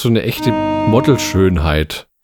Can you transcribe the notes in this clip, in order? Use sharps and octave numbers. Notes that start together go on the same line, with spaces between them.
G1 D#4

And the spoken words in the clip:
so eine echte Modelschönheit.